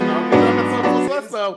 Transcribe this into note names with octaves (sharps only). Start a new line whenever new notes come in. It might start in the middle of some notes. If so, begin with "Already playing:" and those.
Already playing: F3 G#3 B3 F#4
G#2 F#3 B3 D4 F#4
F#3 B3 D4 F#4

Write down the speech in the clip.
final que joga a sua pontuação.